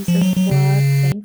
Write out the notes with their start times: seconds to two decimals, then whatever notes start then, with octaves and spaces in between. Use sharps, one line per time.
0.08 F3
0.22 F#3
0.36 F#3
0.51 C#3